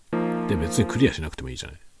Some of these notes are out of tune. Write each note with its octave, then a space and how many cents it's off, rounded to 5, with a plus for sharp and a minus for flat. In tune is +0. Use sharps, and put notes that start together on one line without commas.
F3 -15 A#3 -20 D#4 +5